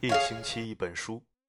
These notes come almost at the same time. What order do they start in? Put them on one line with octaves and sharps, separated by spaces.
C#5 F5 G#4